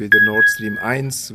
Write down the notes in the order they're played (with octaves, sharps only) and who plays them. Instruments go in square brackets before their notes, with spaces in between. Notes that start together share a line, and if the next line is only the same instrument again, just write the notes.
[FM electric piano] G#6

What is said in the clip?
wieder Nord Stream 1,